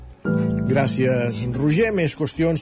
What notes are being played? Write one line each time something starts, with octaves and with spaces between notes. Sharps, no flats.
A2 E3 G3 F6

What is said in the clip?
Gràcies, Roger. Més qüestions.